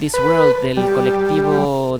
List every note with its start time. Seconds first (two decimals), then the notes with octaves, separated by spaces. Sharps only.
0.14 B4
0.77 G3